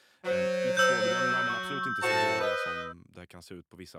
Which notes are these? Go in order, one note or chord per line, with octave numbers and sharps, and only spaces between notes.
F#3 C5
E6 G6
C#6
A2 F#4 C5 A5
B4 D#5